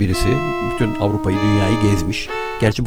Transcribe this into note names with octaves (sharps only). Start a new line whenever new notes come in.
F4 E5
D#4
G#4 D5
F#4 A4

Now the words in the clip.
birisi. Bütün Avrupa'yı, dünyayı gezmiş. Gerçi